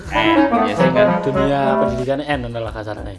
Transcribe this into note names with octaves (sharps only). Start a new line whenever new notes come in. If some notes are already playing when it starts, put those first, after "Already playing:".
D4 E4
E4
C#4 D#4
A#3
A3 B3
E3 F#3
G#3
F3 G3
F#3 G#3
G3 A3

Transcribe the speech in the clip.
N ya Sing dunia pendidikan N adalah kasarnya.